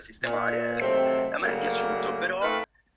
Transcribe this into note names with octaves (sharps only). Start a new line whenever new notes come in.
A#2
C3 D#3 F#3 A3 C4
C#3 F#3 G3 A3 A#3
A3 C4 D#4 F4 A#4 B4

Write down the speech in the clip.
sistemare e a me è piaciuto, però